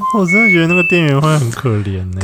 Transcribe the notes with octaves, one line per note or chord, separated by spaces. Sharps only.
C6
C#7
E7